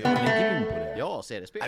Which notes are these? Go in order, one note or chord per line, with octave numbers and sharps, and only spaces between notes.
B3
B3
A3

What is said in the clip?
det. han är grym på det. Ja, seriespel.